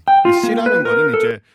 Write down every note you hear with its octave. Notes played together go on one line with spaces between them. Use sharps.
G5
F4
A#3
B4
A#4
A4